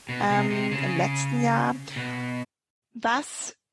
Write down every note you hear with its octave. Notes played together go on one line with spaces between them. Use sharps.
B2
C3
C3
C#3
B2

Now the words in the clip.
ähm, im letzten Jahr. Was